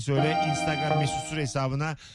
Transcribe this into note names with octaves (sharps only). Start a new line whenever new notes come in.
F2 E3 D#4 F5 G5
D#3